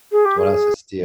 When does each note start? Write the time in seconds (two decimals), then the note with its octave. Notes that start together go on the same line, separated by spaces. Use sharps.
0.12 G#4
0.25 G4
0.38 G#4